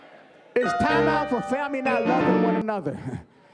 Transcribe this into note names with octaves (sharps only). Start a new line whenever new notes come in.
F5 D#6 F#6 A#6
C#2 D4 A#4 G6 A#6
D5 G5
A#3 C#5 D#7
F3 D4 D#4 F4
F3 F#3 D4 D#4 A4 D5